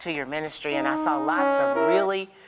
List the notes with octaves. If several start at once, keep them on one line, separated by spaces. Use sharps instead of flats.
D#4
C#4
E4 A#4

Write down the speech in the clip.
to your ministry, and I saw lots of really